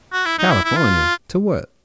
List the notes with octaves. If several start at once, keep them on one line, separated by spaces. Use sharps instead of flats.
F#4
E4
D#4
E4
E4
F4